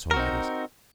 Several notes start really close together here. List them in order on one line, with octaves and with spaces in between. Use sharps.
A#4 F#4 C4 D#4